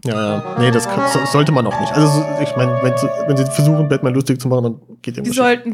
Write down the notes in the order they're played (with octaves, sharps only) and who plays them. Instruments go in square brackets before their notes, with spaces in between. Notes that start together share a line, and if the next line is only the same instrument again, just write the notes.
[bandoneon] D#6
D#3
F#3
A#3
A5
G3
C#4
A#5
C3
[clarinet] A3 [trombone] C#5 [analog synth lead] D5 [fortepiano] G#5 A5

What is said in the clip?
Ja, ja. Nee, das kann, sollte man auch nicht. Also ich meine, wenn, wenn sie versuchen, Batman lustig zu machen, dann geht Die sollten